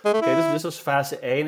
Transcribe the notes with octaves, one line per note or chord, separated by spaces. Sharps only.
G#3
A3
E4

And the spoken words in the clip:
Oké, dus, dus dat is fase 1.